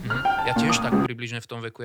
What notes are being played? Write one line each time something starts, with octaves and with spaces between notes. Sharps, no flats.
F6
G5
A5
A#2
D#6
C#2